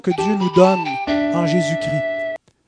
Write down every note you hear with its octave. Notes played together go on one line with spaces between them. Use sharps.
G5
G4 A5
B5
B5
A5
G5
D4 E5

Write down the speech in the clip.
que Dieu nous donne en Jésus-Christ.